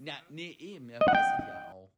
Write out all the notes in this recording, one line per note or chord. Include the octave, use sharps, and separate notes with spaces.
D#5
F#5
G5